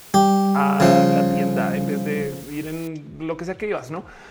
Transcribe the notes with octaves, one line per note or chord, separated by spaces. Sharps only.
G3 G4
C#3 F3